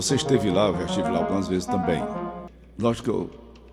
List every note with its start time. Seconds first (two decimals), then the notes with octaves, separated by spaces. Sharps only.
0.09 D#3
0.25 C#3
0.49 D#3
0.73 F3
0.88 F#3
1.04 A#3
1.19 G#3
1.68 B3
1.83 A#3
2.00 G#3
2.14 F3